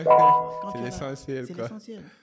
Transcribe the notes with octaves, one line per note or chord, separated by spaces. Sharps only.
B4 D#5 F#5 B5